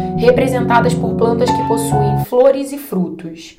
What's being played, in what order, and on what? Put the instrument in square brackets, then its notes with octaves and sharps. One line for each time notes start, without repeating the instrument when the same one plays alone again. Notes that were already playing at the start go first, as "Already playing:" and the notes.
Already playing: [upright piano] E2 F#3 F#5
E2
C#3
F#3
E2
F#3
C#3
C#3 A5
C#3
C#2 F#5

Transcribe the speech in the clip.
representadas por plantas que possuem flores e frutos.